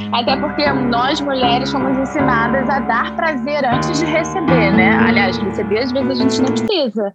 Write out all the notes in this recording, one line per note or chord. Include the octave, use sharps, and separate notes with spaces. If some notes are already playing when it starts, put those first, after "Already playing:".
Already playing: G#2
C2 C3
C#2 C#3
C#2 C#3
C2 C3
D2 D3
D#2 D#3
E2 E3
A2 A3
A#2 A#3
B2 B3
A2 A3
A#2 A#3